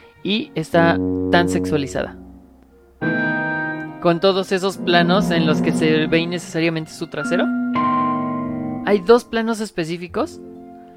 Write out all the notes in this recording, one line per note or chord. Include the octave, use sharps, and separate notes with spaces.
F#2
D#3 E3 A3 B3 D#4 G5
C3 F3 F#3 G#3 A#3 B3
B3 F6
A2 D#3 C6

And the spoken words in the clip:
y está tan sexualizada. Con todos esos planos en los que se ve innecesariamente su trasero. Hay dos planos específicos